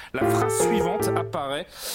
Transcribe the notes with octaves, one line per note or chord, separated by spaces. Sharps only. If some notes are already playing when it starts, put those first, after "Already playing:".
A2 F4 G4
G4 A4
F3 G#4 A#4
G#4 A#4
A2 G4 A4